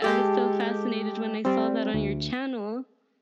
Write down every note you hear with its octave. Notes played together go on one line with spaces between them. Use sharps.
G#3 G4 A4
G3 C4
D2